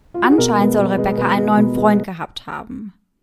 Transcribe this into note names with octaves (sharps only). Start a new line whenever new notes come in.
F4
F#4
G#4
B2 A#4
G#3 B3
B2
G#3 B3
B2 B4
G#3 B3
B2
G#3 B3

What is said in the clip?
Anscheinend soll Rebecca einen neuen Freund gehabt haben.